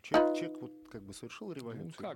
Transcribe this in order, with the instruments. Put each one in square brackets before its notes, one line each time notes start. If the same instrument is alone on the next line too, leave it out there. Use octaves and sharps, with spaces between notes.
[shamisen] D#4 F4 B4